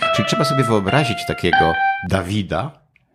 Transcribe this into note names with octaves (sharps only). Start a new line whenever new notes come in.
E5
D5
E5
F5
G5
G5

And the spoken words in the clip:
Czyli trzeba sobie wyobrazić takiego Dawida